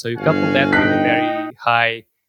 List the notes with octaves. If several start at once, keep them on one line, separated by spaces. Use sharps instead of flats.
G1 F#4 F5 G#5
D#4 G5 F#6 B6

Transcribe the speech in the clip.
So you couple that with the very high